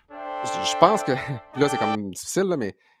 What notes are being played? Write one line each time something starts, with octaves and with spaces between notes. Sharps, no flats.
D4 A4 C5 E5 G5
A3 D4 A4 D5 G5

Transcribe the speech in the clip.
je pense que, puis là, c'est comme difficile, mais